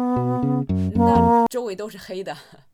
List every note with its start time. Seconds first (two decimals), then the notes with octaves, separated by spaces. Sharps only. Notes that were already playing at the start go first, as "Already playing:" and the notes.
Already playing: B3
0.16 B2
0.43 C#3
0.69 F#2
0.95 F#2 A#3
1.15 F2